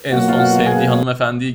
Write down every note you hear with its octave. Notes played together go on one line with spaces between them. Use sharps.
B2 F#3 A#3 F#4
F4
F#4
G#4